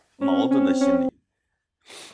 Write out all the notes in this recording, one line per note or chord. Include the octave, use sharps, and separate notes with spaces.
C4 C#4
C#4
C#4